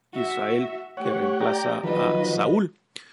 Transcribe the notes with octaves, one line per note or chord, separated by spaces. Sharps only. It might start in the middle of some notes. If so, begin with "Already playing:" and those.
F#4 E5
A3 G4 C#5 F#5
D5 G5 A#5
D#3 F3 F#3 B4 D#5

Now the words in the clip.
Israel que reemplaza a Saúl.